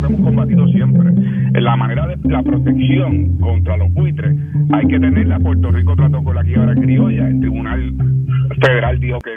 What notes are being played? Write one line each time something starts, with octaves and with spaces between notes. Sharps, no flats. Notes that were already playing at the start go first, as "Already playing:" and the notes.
Already playing: D2
A3
G3
C3 A3
C3 F3
G3
C3
F3
C3
G3
C3
C3
D2
D2 C4
D4
C3
C4
C3
D4
F2 D4
F2
F2
D3
D3
D3
D4
F2 C4
F2
A3
C4
F2
F2
D3
F2
C3 A3
C4
C3
A3
C2
C4
C2
C2
C3
C3
C3
D2